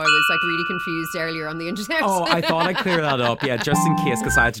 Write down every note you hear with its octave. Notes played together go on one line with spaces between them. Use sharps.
D6 F6 F#6 D#7 E7 F#7
E3 F#3 D4 G5 A5 C6
A3
B1 G6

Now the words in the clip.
I was like really confused earlier on the internet. Oh, I thought I'd clear that up, yeah, just in case, because I had to